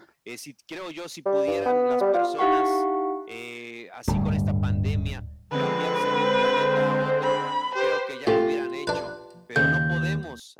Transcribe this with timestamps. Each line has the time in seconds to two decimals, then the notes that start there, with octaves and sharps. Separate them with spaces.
1.26 G3
1.47 G2
1.65 B3
2.01 G3
2.14 F4
2.39 D#4 E4 G4 F5 F#5 C#6
4.08 D1 G2
5.51 D3 F3 G#3 C4 B4
6.26 C5
7.23 B5
7.75 G4 B4 C5
8.27 A2 F4 G4
8.87 D4 B4
9.56 D#2 C#3 G6